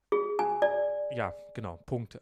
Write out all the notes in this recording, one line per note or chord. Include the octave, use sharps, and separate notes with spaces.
G#4
G#5
D5